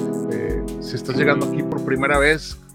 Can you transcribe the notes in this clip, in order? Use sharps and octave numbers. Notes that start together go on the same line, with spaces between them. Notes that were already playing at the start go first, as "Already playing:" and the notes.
Already playing: C3 E3 G#3 B3
C3 E3 G3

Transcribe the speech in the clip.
Eh, si estás llegando aquí por primera vez,